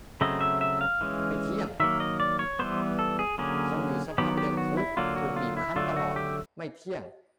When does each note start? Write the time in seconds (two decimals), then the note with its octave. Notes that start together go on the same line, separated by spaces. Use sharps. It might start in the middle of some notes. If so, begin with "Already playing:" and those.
0.21 C#3 F#3 A3 C4 D#5
0.41 E5
0.61 E5
0.81 F5
1.01 E3 G#3 C#4
1.80 D#3 F#3 A#3 E5
2.00 D#5
2.20 D5
2.39 C#5
2.59 E3 G3 B3 C5
2.99 A4
3.19 G#4
3.38 D3 F#3 A#3 C#4 G#4
4.18 D#3 F#3 B3 G4
4.37 G4
4.57 F#4
4.77 E4
4.97 D3 F#3 A#3 F4
5.16 F#4
5.36 F4
5.57 E4
5.76 D3 F#3 A3 F4
5.96 F#4
6.16 G4